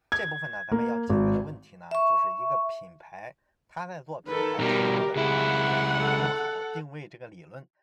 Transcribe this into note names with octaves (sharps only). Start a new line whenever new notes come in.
G#6
A#3
G#1
E5 C#6
D#3 A4 B4
B2 G3 G4 A#4
C#2 E4 G#4 F#5
A4